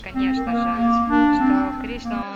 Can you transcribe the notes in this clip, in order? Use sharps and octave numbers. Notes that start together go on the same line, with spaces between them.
C4
A#3
A#3
D4
C4
A#3